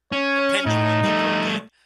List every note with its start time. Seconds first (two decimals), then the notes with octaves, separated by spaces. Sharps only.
0.12 C#4 C#5
0.66 A2 D#4
1.04 G3 A3